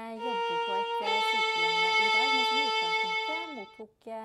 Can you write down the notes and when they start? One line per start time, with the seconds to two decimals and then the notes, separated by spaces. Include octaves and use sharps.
0.18 A#4
1.03 A4